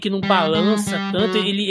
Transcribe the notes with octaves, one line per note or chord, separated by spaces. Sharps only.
G3
G#3
G3
F#3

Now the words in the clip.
que não balança tanto. Ele,